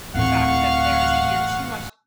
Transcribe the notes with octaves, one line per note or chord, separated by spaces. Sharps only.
D1 A2 E3 C4 F5 F#5 C#6